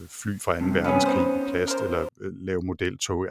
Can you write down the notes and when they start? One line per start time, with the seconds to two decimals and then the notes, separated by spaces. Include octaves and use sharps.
0.60 G2 C3
0.84 B3 C#4 G#4 B4
1.05 D#4 C5
1.67 A#4 C5